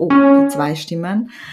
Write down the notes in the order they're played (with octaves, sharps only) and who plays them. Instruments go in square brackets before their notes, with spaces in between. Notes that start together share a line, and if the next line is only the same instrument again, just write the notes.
[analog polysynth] C#4